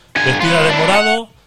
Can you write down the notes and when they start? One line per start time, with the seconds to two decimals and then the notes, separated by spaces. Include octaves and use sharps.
0.17 G2 G#5
0.41 F4 B4
0.70 D4 E4
0.95 F#5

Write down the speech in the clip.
vestida de morado